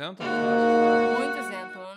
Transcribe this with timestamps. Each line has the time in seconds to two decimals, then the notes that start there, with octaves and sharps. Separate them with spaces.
0.20 D#2 G#2 A#3 F#4